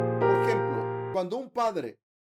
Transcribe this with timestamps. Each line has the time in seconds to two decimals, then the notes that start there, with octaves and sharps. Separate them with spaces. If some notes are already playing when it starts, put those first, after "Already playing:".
Already playing: A#2 F3 G4 G#4 C5
0.21 G4 A#4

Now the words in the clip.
Por ejemplo, cuando un padre